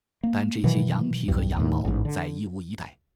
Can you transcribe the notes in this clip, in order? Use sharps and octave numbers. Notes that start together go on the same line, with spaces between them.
A#3
B2 D#3 E3 F#3
B1 E2 G2
D#2 A2
A1 G#2
D3